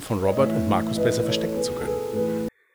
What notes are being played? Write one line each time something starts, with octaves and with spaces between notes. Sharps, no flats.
C#5
D#5
A2 E3 C#5 E5
E5
A2 E3 B4 D#5
D#5
A4 C#5
C#5
B2 G#4 B4
A4
G#4 B4
A2 E3 G#4 B4